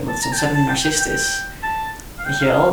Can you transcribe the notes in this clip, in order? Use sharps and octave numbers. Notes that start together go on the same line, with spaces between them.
A5
A#5
G5
A5
A5
G5
G5
G5
A5
F5
G5
F5